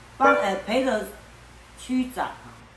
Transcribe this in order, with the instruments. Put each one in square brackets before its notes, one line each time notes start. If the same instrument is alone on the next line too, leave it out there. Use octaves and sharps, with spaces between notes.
[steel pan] B4 D5